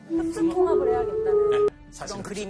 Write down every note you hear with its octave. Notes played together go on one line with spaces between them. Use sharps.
E4
E4
F#4
G#4
A4
G#4